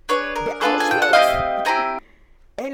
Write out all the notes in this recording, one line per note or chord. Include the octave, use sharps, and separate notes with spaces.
D4 F4 G#4 B4 C#5
A#4
D4 F4 G#4 A4 B4
G#5
G5
F#5
A3 C4 E4 G4 D#5 F5
A3 C4 E4 G4 G#5 A#5